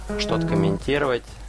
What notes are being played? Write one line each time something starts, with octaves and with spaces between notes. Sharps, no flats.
G#3
E3
E3